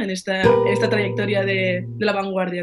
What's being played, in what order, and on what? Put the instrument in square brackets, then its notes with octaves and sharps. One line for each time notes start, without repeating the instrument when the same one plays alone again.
[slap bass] A#2 G3 B3 [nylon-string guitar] G4 A#4 B4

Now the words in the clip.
en, esta, esta trayectoria de, de, la vanguardia.